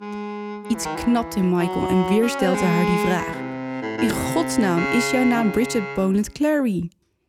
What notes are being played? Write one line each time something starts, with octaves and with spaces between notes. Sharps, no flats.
G#3
G#3
E3
D#3
E3
F#3
C#4
C4
G#3
E3
C3
A2
A2
C3
C#3
D#3
C#3